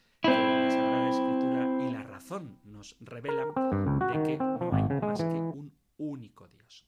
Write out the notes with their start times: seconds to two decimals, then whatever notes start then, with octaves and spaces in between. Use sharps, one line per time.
0.24 C4 E4
3.28 A#4
3.56 C4
3.72 G2
3.87 C#2
4.01 F#4
4.14 D#3
4.40 C4
4.61 F3
4.72 G#1
4.90 C#3
5.02 G#3
5.19 E3